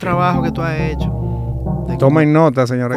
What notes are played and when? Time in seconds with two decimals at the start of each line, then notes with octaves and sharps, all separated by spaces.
0.12 C#3
0.34 C#2 A3 C4
0.57 C#3
0.78 C2 F3
1.00 A#2 D#3 F#3
1.22 C2 F3
1.44 C2
1.66 C3 D#3 F#3
1.77 F3
1.88 C3 F3
2.00 F3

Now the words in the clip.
trabajo que tú has hecho. Tomen nota, señores.